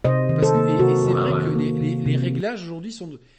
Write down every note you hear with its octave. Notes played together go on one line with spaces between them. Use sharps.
C3 C5 D#5
D#3
A4 C5
A#3
C3 F#4 A#4
C3
D#3
A#3
C3
C3